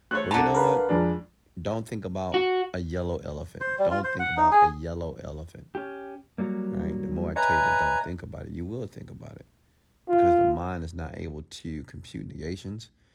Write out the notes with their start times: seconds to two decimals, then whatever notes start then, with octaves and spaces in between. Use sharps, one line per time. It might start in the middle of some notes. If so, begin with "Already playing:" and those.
0.11 A3 C5 C#5 F#6
0.31 C2 D3 F#5 A5 A#5
0.54 A#4 B4 F5
0.89 F2 G#3 D4
2.34 F#4
3.61 C5
3.78 G3
3.91 F4
4.04 C5
4.19 F#5
4.37 D#4
4.51 G#4
5.75 C#4 G4
6.38 F#3 G3 A#3
7.36 B4 C#5 D#5 E5 G#5 A#5
10.09 F4